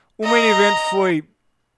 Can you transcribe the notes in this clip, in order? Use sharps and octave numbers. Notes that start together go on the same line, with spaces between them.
D#5 A#5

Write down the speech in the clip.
o main event foi.